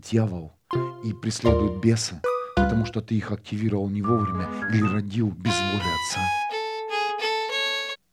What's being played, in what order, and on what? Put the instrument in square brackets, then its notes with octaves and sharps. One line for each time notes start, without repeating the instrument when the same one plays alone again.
[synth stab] C3 F4 C6
D#2 F4 A#4 D5 C6
B4 D6 D#6
C#2 G3 F4 B4 F5 F#6
[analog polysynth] G2 [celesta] D6
[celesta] D6
[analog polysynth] G#3 B3
[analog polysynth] G2 [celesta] F6 G#6
[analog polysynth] B2 F3 F#3 [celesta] D#6 E7
[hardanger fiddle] F4
B5
G#5
A4
G#4
A4
C#5